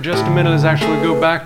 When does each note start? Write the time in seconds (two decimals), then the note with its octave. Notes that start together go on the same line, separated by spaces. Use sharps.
0.13 A2 G4
0.25 D3
0.81 A3 G#4
0.99 B4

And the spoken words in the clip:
just a minute is actually go back